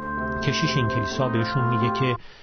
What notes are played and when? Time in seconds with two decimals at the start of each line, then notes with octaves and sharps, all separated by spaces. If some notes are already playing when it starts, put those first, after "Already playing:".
Already playing: D2 C5
0.17 C3
0.40 D2
0.64 C3
0.87 C4 C5
1.11 A2
1.19 D#4
1.35 C4 F4
1.58 A2
1.82 F4 G4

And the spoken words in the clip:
کشیش این کلیسا بهشون میگه که